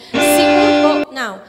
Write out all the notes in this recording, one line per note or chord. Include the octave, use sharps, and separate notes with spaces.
D4 F4 G4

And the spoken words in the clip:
Segundo, oh, não.